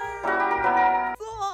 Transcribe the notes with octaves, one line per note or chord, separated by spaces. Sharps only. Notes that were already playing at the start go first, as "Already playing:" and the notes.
Already playing: G4 A#4
G3 A#3 C#4 E4 F#4
G4
A#4
F#3 B3 E4 B4
A#4